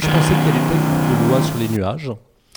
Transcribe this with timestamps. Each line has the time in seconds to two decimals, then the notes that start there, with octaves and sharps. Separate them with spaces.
0.03 F#2 D#3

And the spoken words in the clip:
je pensais qu'il n'y avait pas du tout de loi sur les nuages.